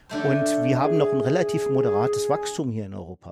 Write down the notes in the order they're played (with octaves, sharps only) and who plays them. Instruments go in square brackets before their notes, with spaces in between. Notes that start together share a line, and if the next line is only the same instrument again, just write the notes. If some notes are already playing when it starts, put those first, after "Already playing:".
[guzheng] D3 A3 C5
[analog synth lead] G#4